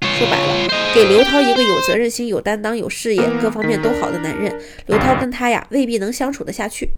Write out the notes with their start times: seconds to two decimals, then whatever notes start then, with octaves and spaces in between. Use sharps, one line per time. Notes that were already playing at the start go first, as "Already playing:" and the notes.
0.02 F4 C#5
0.69 C5 D#5
1.18 G4 G5
1.56 C5
3.18 E3 A#3 B3 A#4
3.62 D#3 B6
3.83 D4 A#4
4.92 G#1 C#2 G2 C7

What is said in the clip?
说白了，给刘涛一个有责任心、有担当、有事业各方面都好的男人，刘涛跟他呀未必能相处得下去。